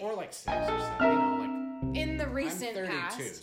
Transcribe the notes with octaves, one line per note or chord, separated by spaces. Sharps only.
A#1 D#5 G5 G#5
A4
C4 D4 A#4 E5 F6
C2 C3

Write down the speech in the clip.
Or like 6 or 7, you know, like In the recent I'm 32, past.